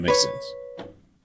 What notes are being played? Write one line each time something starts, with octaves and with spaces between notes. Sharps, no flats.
B4 C#5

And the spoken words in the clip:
makes sense.